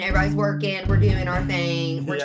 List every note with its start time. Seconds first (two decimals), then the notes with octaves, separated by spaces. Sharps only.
0.10 D3 D4
0.85 G#2 D#3
1.09 E2 C3
1.36 C#3